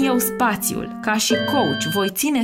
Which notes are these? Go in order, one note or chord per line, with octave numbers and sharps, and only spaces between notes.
G3 A4
A#3
G#2 B2 A3 B3 A4 D5 G6 B6